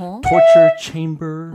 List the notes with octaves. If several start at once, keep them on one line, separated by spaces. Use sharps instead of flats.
F#5
E5